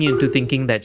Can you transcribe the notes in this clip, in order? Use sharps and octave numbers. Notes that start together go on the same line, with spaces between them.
G4
F4
G#4